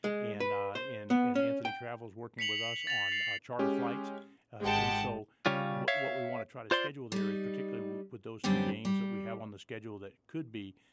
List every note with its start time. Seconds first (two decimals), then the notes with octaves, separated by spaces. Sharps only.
0.04 G#3
0.40 B4
0.75 C5
1.10 B3
1.35 C#4
1.65 G5
2.39 B6 C#7 F7 F#7
2.87 A6 F7
3.12 C7
3.59 G#3 C#4 G4
4.62 G#1 G#3 G4 F#5 G5 A5
5.46 C#3 G3 C#4 F4
5.88 C#5 E5 F5
6.71 F4 C5 D5 C6
7.12 G3 D#4
8.44 F#2 D3 G3 B3 C4 G4
8.85 G3